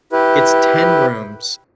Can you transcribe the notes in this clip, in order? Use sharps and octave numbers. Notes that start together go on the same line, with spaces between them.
E4 G4 B4